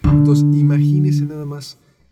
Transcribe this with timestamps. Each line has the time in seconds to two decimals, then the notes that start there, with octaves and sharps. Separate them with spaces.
0.04 D3